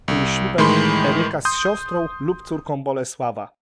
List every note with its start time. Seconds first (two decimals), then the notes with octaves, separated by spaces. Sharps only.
0.08 C2
0.58 A2 D#3 E3 G#3 B5 C6
1.45 C6 D#6 G6